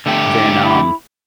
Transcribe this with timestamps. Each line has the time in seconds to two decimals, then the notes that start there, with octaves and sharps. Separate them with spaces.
0.06 D3 A3 G4
0.62 E4